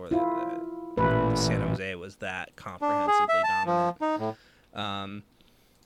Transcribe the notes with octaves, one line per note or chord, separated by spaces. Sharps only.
E4 F4
A1 A#2 E3 B4
D4
G#4
E5
A5
F3
D#4
A2